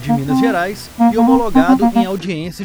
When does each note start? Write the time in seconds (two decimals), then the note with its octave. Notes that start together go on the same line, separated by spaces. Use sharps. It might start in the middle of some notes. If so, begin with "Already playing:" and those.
0.09 A#3
0.27 C4
1.00 A#3
1.17 A#3
1.27 C4
1.55 C4
1.69 C4
1.82 A#3
1.96 A#3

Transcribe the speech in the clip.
de Minas Gerais e homologado em audiência